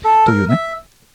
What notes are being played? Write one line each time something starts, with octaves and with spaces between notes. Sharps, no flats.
A4
A#4
E5